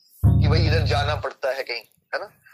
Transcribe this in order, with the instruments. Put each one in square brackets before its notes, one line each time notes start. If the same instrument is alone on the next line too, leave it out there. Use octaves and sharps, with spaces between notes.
[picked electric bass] D#2 G#2 C#3 F#3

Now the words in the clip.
कि भाई इधर जाना पड़ता है कहीं, है ना?